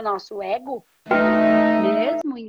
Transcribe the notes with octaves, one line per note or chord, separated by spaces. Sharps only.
A3 D#4 F#4 B4 E5 G5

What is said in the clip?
nosso ego, mesmo